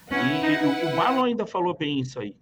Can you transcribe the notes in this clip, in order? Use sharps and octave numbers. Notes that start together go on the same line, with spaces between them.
C#4 E4 B4 F#5
D#4